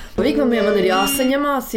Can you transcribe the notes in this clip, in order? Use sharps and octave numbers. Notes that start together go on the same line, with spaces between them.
A3
D5
C#4 F6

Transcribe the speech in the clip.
vigvamiem man ir jāsaņemās,